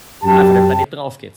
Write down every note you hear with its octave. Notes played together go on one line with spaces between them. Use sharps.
F#2 G4 A5